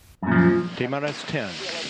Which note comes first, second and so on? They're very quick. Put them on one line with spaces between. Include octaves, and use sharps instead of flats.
F#2 A#2 F3